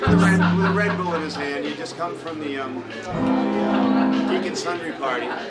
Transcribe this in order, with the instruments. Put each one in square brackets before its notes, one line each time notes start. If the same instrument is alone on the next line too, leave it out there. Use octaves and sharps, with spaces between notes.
[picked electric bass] G2 F3 G#3 D4
[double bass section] E3 G3 G#3 A#3 C4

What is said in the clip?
with a red, with a red bull in his hand. He just come from the um, the um, Geek and Sundry party.